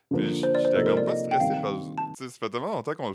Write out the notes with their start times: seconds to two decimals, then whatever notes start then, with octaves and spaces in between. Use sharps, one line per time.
0.11 D3 F3 A#3
0.43 C5
0.55 D5
0.65 C5
0.75 C3 F3 A#3 D#4 A4
0.86 A#4
0.97 D5
1.08 D#5
1.31 G5
1.40 D#3 G3 C4 F5
1.98 A5